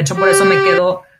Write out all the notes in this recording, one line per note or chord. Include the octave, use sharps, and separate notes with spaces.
G4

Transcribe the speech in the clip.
hecho por eso me quedo